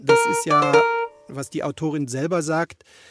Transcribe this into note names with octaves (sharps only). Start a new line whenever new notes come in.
A#4
D5
C5
A#4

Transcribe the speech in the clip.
Das ist ja, was die Autorin selber sagt,